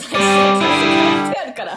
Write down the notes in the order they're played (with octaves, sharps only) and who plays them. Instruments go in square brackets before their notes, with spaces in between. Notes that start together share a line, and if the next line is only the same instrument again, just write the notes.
[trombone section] G3 [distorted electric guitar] C4 C#4 [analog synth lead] D5
[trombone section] D3 G3 [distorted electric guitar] D4 G#4 [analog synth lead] E4